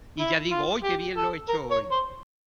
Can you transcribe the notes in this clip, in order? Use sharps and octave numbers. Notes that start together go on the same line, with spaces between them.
E4
F4
G4
A4
A#4
C#5
C5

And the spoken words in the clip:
Y ya digo, hoy qué bien lo he hecho hoy!